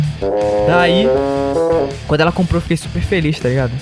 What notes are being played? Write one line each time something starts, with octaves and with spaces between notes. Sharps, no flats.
G2
G#2
G#2
C3
C3
C#3
E3
E3
C#3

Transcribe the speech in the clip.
Daí, quando ela comprou, eu fiquei super feliz, tá ligado?